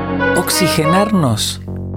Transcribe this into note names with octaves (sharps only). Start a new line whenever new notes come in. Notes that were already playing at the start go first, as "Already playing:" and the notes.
Already playing: D#3 F#3 C#4
B4
D#4
C#5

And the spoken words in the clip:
oxigenarnos